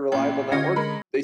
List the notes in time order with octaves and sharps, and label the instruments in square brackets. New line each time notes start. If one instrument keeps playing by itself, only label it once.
[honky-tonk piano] A1 A#2 [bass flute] C#4 [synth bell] G5
[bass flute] D3 [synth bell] C#4 D#5 [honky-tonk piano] F4 G4 A#6
[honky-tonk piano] G#3 A#4 B5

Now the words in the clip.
reliable network, they